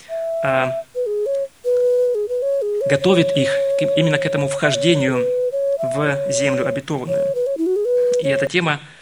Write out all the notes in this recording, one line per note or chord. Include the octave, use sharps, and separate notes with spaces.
E5
B4
G#4
C#5
B4
G#4
B4
C#5
G#4
C#5
C#5
E5
C#5
G#4
B4
C#5
E5
C#5
C#5
B4
C#5
E4
F#4
G#4
B4
C#5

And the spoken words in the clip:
а, готовит их именно к этому вхождению в землю обетованную. И эта тема